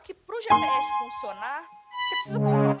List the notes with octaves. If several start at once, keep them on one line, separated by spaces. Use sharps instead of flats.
G#5 C6
B5
C#3 G#3